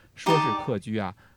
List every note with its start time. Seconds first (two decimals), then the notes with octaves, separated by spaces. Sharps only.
0.26 D#4 G4 D5 A5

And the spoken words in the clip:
说是客居啊。